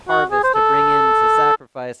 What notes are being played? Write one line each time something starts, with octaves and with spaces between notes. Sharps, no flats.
F#4
G#4
C5
A4